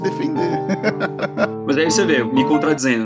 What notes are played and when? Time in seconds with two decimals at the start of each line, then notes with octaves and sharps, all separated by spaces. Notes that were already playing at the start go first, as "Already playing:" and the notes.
Already playing: C3 D#3 A3 A#5
0.35 C3 D#3 G3 A5
0.53 G5
0.86 D3 G3
1.37 A2 A3
1.86 A#2 A3 A5
2.36 D3 A3 A#5
2.53 F5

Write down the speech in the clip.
defender. Mas aí você vê, me contradizendo,